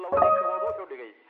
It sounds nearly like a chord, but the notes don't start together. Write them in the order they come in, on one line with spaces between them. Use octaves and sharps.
C#5 D#6 D#5